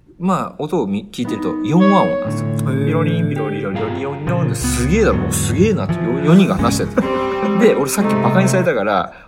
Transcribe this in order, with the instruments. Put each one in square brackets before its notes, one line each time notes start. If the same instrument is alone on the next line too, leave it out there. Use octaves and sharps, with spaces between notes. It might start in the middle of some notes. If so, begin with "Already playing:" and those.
[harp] B3 D#4
[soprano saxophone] C#5
[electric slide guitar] A2 D3
G4
G2 G3 F4 G#4 F5 A#5
[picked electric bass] A#2 C#3 F3
C#2 B3
E2 G#2 D3 F#3
E3 F3
C2 G2 G#3 C#4
[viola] G3 [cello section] C4
[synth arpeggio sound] G#3
[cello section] C3 [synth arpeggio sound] G#3 [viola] A3 D#4